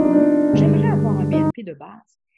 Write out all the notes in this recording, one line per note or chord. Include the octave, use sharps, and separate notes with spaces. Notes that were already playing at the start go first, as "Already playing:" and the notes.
Already playing: C3 F3 B3 D4 D#4 F4
D4
G2 D3 G#3
D#4